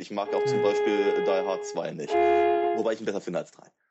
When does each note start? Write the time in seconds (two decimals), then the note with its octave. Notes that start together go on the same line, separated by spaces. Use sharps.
0.29 G#4
2.09 F4 G#4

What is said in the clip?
Ich mag auch zum Beispiel Die Hard 2 nicht. Wobei ich ihn besser finde als 3